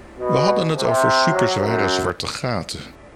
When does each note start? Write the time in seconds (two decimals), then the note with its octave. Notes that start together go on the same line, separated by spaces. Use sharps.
0.18 B2
0.75 C3
1.29 F#3
1.60 F#2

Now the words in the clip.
We hadden het over superzware zwarte gaten.